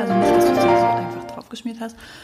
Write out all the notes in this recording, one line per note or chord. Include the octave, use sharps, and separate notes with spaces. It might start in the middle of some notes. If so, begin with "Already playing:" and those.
Already playing: A#3
A#2 F4
D4 G4
A#2
F4
C4 F4
D5 G5
A#2
F5 A#5